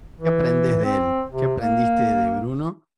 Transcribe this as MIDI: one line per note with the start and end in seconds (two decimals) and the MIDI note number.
0.20 0.84 52
0.84 1.23 60
1.31 1.55 48
1.61 2.43 58